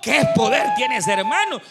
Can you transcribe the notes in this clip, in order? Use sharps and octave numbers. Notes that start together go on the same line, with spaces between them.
E5
G5
G#5
A5
A5
A5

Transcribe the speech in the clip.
¿Qué poder tiene ese hermano?